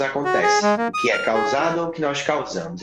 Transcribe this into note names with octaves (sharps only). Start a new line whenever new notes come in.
F#4
G#4
G#3
A#3
D#6
F6
G#4
E4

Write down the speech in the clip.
acontece, o que é causado ou o que nós causamos.